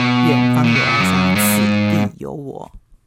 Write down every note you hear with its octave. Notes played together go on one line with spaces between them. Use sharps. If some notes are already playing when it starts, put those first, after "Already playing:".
Already playing: B2
A#2
B2
A#2
F#2
G#2